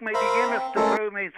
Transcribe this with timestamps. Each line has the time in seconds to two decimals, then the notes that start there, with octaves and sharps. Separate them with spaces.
0.14 A#4 C5 E5 F5 B5
0.48 C4
0.76 G#3 A3 C#4 F4 A4 A#4